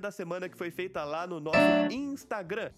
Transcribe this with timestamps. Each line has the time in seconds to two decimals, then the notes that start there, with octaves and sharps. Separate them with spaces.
1.53 F#3 A3 D4 D5 E5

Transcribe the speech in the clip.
da semana que foi feita lá no nosso Instagram.